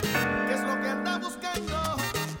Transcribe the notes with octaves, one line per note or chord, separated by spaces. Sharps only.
G#3 A#3 B3 D4 F#4